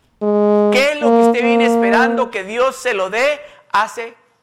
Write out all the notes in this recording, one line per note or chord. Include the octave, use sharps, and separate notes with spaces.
G#3
A#3
A#3